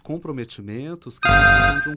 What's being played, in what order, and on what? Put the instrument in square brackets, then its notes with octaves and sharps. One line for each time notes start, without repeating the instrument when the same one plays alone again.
[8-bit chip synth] G1 F5 D#6 [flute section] G6